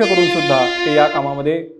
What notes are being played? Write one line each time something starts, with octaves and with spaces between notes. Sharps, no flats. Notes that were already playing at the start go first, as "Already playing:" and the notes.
Already playing: F4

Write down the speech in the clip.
करून सुद्धा ते या कामामध्ये